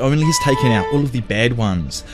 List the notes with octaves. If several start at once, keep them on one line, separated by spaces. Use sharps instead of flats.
B5
A4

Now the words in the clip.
only has taken out all of the bad ones.